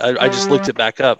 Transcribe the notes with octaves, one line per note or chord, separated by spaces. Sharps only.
G3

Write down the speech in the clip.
I, I just looked it back up.